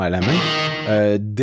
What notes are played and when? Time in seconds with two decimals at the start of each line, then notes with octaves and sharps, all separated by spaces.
0.22 G2
0.28 E2
0.34 A#2
0.39 D#3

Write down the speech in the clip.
à la main, euh,